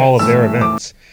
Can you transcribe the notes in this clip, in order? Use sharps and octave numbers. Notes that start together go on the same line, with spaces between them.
A2 E3 A3 E6
D6